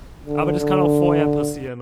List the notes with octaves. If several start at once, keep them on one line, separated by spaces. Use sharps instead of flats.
D3
D3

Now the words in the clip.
Aber das kann auch vorher passieren.